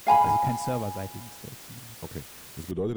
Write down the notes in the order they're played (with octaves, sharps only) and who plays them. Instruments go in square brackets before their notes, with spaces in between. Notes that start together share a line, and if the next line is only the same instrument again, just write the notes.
[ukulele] F5 G#5 A#5 B5